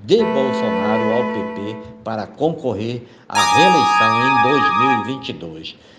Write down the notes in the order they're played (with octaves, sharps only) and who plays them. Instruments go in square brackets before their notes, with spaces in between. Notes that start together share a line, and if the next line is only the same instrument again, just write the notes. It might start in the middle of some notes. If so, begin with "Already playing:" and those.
[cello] A3 B4
[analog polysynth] G#5 A#5 D6 D#6